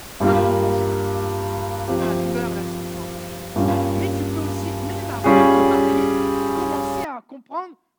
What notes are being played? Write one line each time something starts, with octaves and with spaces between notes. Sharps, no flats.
G2 G3 A#3 F4 A#4
F3 C4 G4
G2 G3 A#3 C#4 F4
G3 C#4 F4 G#4